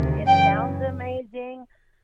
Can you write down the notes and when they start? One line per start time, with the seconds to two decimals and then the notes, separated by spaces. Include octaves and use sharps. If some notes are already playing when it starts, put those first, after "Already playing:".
Already playing: D2 C3 D#3
0.27 F#2 C#3 E3 G5